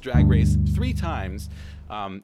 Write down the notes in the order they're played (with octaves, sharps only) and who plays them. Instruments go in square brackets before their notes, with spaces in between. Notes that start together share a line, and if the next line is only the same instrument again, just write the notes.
[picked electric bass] D2 G2